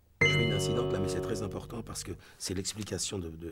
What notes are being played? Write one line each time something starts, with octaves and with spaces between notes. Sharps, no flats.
G1 F#2 A#4 C7 F#7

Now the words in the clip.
Je fais une incidente là, mais c'est très important parce que c'est l'explication de, de,